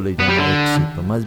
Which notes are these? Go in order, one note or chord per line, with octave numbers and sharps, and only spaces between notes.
B3
G3
D3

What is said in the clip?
le llama éxito. Más